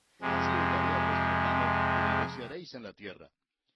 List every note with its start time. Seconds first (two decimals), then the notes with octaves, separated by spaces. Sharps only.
0.22 F2 C3 G#3